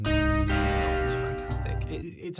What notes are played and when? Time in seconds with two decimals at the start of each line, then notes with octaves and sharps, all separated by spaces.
0.06 D1 C2 D#4
0.49 G4 F5
1.04 G#1 B2
1.49 B1 G2 B2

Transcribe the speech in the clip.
not fantastic. It, it's